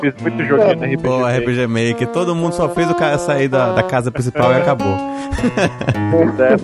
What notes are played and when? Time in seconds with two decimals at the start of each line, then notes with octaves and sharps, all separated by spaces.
0.17 A#2 A3
0.60 E3
1.89 A#3
2.43 F3
2.76 F4
3.10 F3
3.53 F#3
4.42 F3
4.79 C#4
5.38 B2
5.94 G#2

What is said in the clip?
fiz muito joguinho é. na RPG Pô, Maker. RPG Maker. Todo mundo só fez o cara sair da, da casa principal e acabou. é,